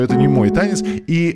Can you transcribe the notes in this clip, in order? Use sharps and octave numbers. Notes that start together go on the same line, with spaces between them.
G#3 A3 F#4